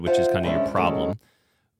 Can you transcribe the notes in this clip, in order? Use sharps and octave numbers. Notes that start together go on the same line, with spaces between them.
F4 C5 E5 F#5
G2 C3 G#3 C#4 D5 E5
D#3 F#3 G#3 A3 C#4 A4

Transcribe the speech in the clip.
which is kind of your problem.